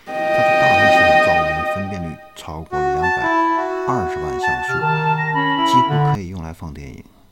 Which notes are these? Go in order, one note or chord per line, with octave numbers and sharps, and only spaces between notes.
D#5 G5
F#4
A5
E4
F#4
A5
C3 F6
D#3 A5
A#6
C#4 B5
E4
D3